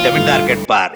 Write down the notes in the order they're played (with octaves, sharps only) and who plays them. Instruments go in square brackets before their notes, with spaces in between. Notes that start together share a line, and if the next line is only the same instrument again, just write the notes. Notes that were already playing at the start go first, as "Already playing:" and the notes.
Already playing: [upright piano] A1 [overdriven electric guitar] F4
[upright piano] G2 D3 A3